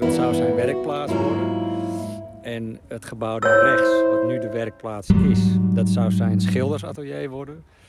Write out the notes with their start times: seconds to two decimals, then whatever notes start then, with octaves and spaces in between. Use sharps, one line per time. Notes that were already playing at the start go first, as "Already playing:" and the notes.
0.02 G2 E3 A#3 B3 E4
0.63 F#4
1.07 G#2 F#3 A#3 E4 F4
3.42 E4 C5 C#5 E6
5.10 G#2 F#3 G3